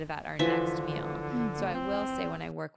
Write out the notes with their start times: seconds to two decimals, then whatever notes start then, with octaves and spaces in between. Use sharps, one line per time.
0.39 D3 E3 F3 E5
1.74 C4